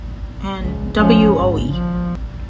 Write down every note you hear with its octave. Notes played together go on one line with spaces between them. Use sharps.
C#2
F3 C#4
G#2
F3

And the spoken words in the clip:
and W O E.